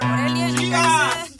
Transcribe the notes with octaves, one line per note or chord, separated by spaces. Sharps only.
B2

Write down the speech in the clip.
el Morelia. ¡Chivas!